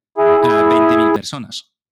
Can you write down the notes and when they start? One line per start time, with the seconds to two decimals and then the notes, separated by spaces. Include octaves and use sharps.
0.18 E4 G#4
0.40 E4 G#4